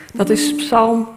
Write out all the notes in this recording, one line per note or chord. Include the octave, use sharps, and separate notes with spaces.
A#3
F#3
D4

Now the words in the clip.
dat is Psalm